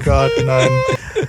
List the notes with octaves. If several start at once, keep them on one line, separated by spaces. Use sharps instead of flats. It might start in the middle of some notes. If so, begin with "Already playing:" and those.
A#4
C5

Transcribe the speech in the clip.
Gott, nein.